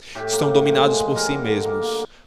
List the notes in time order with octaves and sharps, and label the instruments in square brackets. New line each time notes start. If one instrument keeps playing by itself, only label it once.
[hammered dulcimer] A2 G4
A#3
A2
F3
G#3
G#3
G3 A#4
D3
D3
A#3
A#3